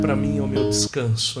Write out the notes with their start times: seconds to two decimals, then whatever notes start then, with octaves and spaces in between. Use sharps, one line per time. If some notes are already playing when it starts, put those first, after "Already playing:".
Already playing: G#2 G#3 D#4
0.55 G#2 G#3 D#4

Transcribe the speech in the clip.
para mim é o meu descanso,